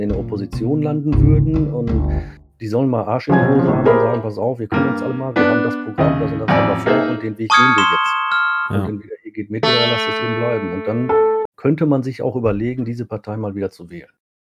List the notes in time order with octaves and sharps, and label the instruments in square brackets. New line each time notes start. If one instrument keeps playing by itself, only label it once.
[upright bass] F#2 A#2
B2
G#1 C#2
D3 E4
G1 D2
[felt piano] F3 F#3 G#5 G#6
B2 C4
C#3 F3
G1 A2
G4 G#4 A#4 C5 E5 B5
[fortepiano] G2 A#3
B3 D4 B4
D#2 C#3 D#5
A1 F2 A2 D5 G#5
A#3 D#4 G#4 A4 C5 E5
[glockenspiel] A5 C#6 D#6 F6 G#6 C#7
C6 E7 G7
E7
F6
[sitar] A3
[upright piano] A4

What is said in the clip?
in der Opposition landen würden. Und die sollen mal Arsch in der Hose haben und sagen, pass auf, wir können uns alle mal, wir haben das Programm, das und das haben wir vor und den Weg gehen wir jetzt. Ja. Und entweder ihr geht mit oder ihr lasst es eben bleiben. Und dann könnte man sich auch überlegen, diese Partei mal wieder zu wählen.